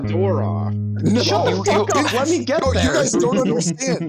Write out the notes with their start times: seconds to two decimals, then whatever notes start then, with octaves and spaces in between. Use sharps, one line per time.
0.04 G#2
2.66 F2